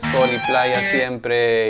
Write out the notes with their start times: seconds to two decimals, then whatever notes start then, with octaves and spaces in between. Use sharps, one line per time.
0.03 D#2
0.21 G5
0.45 G#5
0.75 G3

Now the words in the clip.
sol y playa siempre